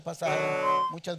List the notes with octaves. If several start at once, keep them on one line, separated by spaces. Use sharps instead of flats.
B2 D3 F#3
C6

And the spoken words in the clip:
pasaje muchas